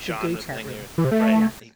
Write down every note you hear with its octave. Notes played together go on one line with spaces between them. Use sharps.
E3
C3
A3